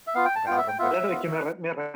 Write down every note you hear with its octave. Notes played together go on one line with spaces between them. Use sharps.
E5
B3 F4 F5
G5
A5
B3 F4 G5
E5
G5
B3 F4 E5
B3 F4
B4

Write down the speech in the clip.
y para romper Claro, es que me, me